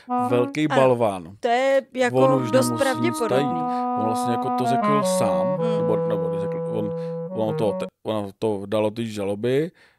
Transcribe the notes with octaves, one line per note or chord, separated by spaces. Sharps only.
B3
C#4
D#4
B3
B3
A#3
G#3
F#3
E3
F#3
D#3
F#3